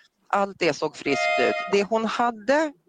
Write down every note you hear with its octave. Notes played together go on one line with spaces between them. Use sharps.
D#5 F5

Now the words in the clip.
Allt det såg friskt ut. Det hon hade